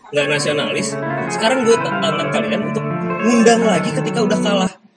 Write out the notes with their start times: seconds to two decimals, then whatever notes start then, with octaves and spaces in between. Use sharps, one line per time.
0.17 D5
0.21 C4 C#5
0.35 D3 D5
0.50 D3 C#5
0.64 A3
0.78 C#3
0.92 A3
1.02 E4
1.06 A#3 F4
1.18 F3 F#4
1.28 G#4
1.34 C#4 A4
1.49 B3 A#4
1.60 C#3 A4
1.71 B4
1.77 E3 C5
1.91 G3 F5
2.02 D3 E5
2.12 D5
2.21 D3 C#5
2.34 A3 D5
2.48 D3
2.62 D3
2.77 A3
2.90 F3
3.06 A3 C5
3.19 A3 C#5
3.30 C4 C#5
3.40 D5
3.48 F#3
3.62 G#3 A4
3.76 D#3
3.90 D#3
4.04 F#3
4.19 B3
4.33 F#3
4.47 A3